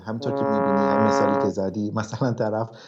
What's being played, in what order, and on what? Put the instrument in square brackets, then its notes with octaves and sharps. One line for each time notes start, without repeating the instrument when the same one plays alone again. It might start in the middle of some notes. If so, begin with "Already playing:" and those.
[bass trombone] C#3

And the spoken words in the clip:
همینطور که می‌بینی همین مثالی که زدی مثلا طرف